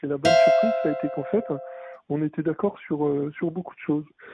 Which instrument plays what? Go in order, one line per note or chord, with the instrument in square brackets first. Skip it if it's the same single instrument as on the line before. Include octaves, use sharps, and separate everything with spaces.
[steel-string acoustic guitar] C5 E5 F5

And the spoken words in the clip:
Et la bonne surprise, ça a été qu'en fait, on était d'accord sur, euh, sur beaucoup de choses.